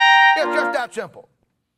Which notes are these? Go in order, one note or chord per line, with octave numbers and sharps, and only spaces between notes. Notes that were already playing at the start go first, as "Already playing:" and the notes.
Already playing: G5 A#5
A#3 D4 F4